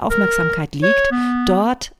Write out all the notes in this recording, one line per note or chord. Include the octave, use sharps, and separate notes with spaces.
A#4
C#5
B3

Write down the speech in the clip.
Aufmerksamkeit liegt, dort